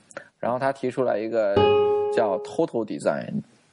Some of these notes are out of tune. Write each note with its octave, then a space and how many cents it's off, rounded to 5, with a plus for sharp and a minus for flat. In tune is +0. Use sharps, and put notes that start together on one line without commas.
G#4 +0 C#5 -30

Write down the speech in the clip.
然后他提出来一个 叫 total design，